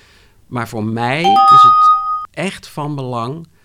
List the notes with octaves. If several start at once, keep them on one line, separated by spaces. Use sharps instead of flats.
G5
D#6
D#6